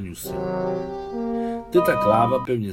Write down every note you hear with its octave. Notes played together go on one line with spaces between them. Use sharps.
C3 D#3 F#3 G4
A#3
C2 D#5 B5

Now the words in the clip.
Nusia. Teta Kláva pevně